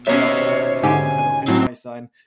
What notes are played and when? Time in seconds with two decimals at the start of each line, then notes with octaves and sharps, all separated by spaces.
0.07 D#2 B2 C#4 C5 C#5 E5
0.83 G#2 D3 G4 G#5
1.48 A2 F#3 C4 C#4